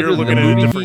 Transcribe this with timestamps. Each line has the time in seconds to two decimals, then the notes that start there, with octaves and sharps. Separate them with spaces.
0.13 A#2